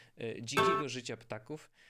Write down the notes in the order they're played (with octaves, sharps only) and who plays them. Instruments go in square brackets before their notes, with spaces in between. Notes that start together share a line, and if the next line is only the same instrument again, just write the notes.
[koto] A3 A4 [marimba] G4